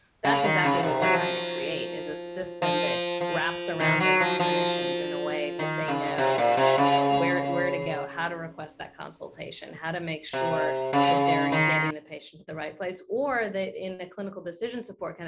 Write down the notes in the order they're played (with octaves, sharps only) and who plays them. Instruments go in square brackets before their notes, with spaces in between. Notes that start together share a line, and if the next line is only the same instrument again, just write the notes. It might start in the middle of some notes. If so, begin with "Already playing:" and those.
[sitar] C#3
D#3
C#3
C3
F#3
F3
F3
F3
D#3
F#3
F3
F3
D#3
C#3
C3
A#2
C3
C#3
C3
C#3
D#3